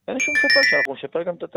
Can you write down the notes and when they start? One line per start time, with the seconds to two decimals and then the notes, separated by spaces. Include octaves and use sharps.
0.20 D7
0.35 A6
0.50 A#6
0.63 B6